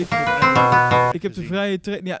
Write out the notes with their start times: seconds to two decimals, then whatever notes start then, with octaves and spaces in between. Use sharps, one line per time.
0.12 A#3
0.26 B4
0.42 C4
0.55 B2
0.72 B3
0.91 B2